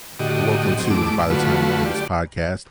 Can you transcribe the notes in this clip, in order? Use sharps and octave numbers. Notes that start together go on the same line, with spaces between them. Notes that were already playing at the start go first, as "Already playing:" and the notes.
A2 D3 F#4 G4 D#5
F#3 C4
E2 G#2 A3 D6
D3 F#3 A3 F4 F#4 B4
G4 D5